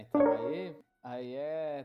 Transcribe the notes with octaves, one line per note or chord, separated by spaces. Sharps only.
D4
C#5
A#4